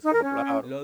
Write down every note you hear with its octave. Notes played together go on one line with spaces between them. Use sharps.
D#4
A#4
C#4